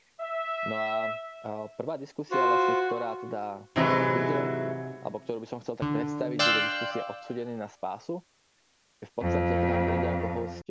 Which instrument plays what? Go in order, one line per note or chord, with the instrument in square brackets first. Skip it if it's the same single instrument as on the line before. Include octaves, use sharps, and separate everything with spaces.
[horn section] E5
[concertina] F4 C5 [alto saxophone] F#4
[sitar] G#2 E3 F#3 [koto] C3 D#4
[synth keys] D3
D5 F5 G5 C6 E6 F#6
[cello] F2